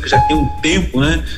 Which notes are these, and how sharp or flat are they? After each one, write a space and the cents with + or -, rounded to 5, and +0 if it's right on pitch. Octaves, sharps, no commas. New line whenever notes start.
G#5 +20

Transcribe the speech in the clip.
que já tem um tempo, né?